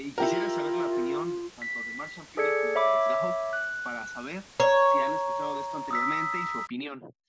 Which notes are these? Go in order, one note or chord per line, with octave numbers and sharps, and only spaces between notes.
E4 F4 G4 A#4
B6
G#4 A4 D5 G#6 C#7
C#5 E5 B5 D6
F#6
C#5 A#5
D#6 E6 B6